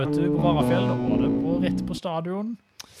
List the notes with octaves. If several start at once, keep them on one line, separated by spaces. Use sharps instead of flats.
D3
D2
B2
A1
B1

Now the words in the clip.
vet du, på Varafjell. Da var det på, rett på stadion.